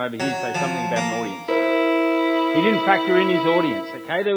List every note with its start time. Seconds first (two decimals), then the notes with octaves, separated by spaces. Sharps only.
0.20 F#3
0.55 F3
0.96 A#3
1.49 E4 A#4 C5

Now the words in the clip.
over here say something about an audience. He didn't factor in his audience. Okay, there